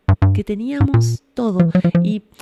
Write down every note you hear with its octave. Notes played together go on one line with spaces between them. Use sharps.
G2
G2
G#2
A#2
F3
E3
F#3
F3
F3